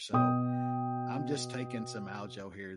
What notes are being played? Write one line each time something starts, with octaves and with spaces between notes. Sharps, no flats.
B2 G5 D#6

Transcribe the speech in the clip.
So I'm just taking some Aljo here.